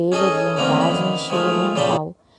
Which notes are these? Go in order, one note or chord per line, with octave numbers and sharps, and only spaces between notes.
C#4 D#4 G#4 A4 D#5
F#2 D3 E3 A3 A#3 C4
D#3 B5
D#3 F3 G#3 A3
A#2 C#3 D5 G5 A5 B5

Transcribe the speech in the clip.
ele havia um vaso em estilo oriental,